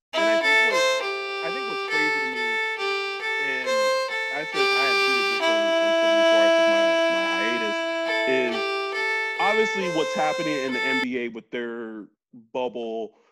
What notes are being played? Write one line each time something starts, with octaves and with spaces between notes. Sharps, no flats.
E4
A4
C5
G4
A4
A4
G4
A4
C5
A4
G4
E4
A4
G4
A4
A4
C5
A4